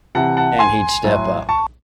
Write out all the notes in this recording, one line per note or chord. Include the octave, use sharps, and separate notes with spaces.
C3 E3 F#5 A5
F#5 A5
G#5 C6
A2 F#3
A5 C#6